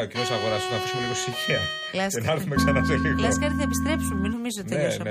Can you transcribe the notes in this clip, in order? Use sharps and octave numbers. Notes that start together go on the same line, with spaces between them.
F#4
D#5
E2 E3 A3 C4 C#6 G6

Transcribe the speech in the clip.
Ο κύριος Αγοραστό να αφήσουμε λίγο ησυχία. Και να έρθουμε ξανά σε λίγο. Λάσκαρη θα επιστρέψουμε, μην νομίζω ότι Ναι, τελειώσαμε.